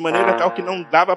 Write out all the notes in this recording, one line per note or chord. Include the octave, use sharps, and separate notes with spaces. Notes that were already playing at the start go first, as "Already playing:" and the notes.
A#2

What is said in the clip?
maneira tal que não dava